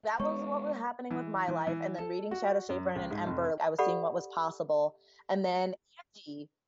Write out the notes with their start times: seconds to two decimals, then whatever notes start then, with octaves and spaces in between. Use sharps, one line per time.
0.20 G#3 B3 C#5 C#6
1.11 E3
1.48 E3
1.67 E3
1.98 A4
2.31 F#4
2.69 F#2
2.95 C#2
3.11 G#2
3.26 F1
3.78 G4 A4 D5 F#5 B5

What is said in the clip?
That was what was happening with my life. And then reading Shadow Shaper and Ember, I was seeing what was possible. And then Angie